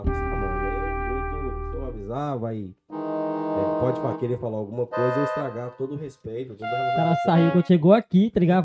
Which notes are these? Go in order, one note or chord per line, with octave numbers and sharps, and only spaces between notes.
D#1 D4 G4
D#3 E3 G#3 D#4
B4 C5 D#5 A5
F5
C#4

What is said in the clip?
Eu falei, ah, mano, eu, eu tô, se eu avisar, vai, é, pode querer falar alguma coisa e eu estragar todo o respeito, toda a relação. O cara saiu quando chegou aqui, tá ligado?